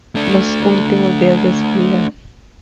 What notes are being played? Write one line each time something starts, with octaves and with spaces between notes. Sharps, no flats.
A3 D4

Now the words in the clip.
los últimos días de su vida.